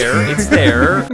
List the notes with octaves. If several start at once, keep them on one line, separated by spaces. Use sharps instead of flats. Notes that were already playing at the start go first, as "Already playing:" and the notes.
G#2
D3
C#2
G2
E2
C#3